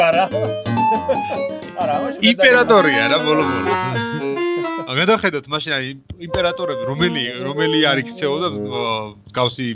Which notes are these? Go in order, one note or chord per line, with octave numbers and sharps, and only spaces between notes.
C4
A2
D#5
A#2
A5
F2
G#5
C#5
D#4
F3
A#2
C#4
D#2
C#4
C#4
B3
F#2
F#3
A#3
C#3
F4
E4
C5
C5
A#3
B2
F#3
A4
D#3
A#3
F#3
G#2
G#4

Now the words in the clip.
არა არა, ამაში იმპერატორია რა ბოლო-ბოლო. აგადახედოთ მაშინ აი იმპერატორები რომელი რომელი არ იქცეოდა მსგავსი